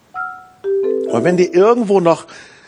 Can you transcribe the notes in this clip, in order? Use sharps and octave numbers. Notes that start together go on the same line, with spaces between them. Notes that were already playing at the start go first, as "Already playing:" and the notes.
F#5 E6 F6
G4
C4 A4 B4
E4 F#4 D5 E5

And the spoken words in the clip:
Und wenn dir irgendwo noch